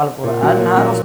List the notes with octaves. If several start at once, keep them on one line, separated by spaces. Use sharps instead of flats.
A#2
F#3 A#3 F#4
A#2
F#3 A#3 F#4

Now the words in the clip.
Al-Qur'an harus